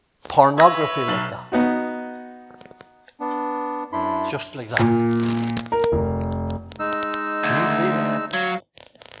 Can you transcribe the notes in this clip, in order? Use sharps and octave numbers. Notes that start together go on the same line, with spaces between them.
B4 C#5 E5 G#6 A#6
B1 A6 F#7
B3 D#4 F#4
B3 D4
F#2 D4 E4 B5 C6
A#2
A#4
F1
G#3 D#4 E6
D2
F#3 F5